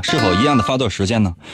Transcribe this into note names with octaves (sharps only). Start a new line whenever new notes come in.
F4
D4